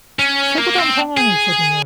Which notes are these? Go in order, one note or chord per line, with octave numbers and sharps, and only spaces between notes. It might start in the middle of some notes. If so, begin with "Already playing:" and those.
C#4
A#3
C4
G#4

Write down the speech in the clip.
세부담 상한이 있거든요.